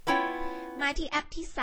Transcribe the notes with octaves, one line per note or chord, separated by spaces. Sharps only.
B3 C#4 E4 F4 C#5 G5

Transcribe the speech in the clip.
มาที่แอปที่